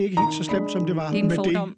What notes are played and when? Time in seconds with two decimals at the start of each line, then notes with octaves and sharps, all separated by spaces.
0.17 D#3 A#5
0.49 G#3 D4 B5
0.80 D#3
1.11 G#3 D4